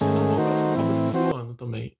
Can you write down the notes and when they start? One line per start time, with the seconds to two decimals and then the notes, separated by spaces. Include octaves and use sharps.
0.01 G#2 D#3 A3 C#4 G#4
0.38 D#3 A3 D#4 F#4 C5
0.75 A2 E3 C4 E4
1.13 E3 C4 F#4 C5